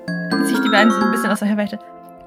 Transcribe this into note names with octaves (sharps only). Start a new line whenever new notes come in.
F3 G#6
G#3 C#4 E4 G6
C4 F6
E6
F4 C5 E6
C#6
A#3 G#6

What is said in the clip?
Sich die beiden so ein bisschen aus der Weite.